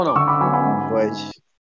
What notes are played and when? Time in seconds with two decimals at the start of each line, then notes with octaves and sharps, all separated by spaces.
0.07 D6
0.16 D3 C#6 E6
0.28 B5 D6
0.41 F#3 G#5 B5
0.45 B3
0.53 G#5 B5
0.66 G#2